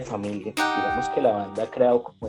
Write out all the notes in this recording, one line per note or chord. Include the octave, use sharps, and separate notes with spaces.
D#4 G4 F#5 G5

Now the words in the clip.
familia. Digamos que la banda ha creado como